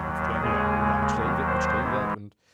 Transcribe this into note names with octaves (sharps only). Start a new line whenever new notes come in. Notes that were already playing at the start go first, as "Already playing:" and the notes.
Already playing: D#2 D#3 F#3
D#2 C#3 G#3 G#4
D#2 D#3 F#3
C5
G#2 E3 G#3